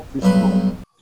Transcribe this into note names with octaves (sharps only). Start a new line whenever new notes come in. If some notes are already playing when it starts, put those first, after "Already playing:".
B1 G2 B4